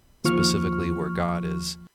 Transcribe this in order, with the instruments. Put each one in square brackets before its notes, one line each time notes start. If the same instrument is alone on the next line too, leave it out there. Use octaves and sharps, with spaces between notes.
[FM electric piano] D#2 F3 C#6 F6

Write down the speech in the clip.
specifically where God is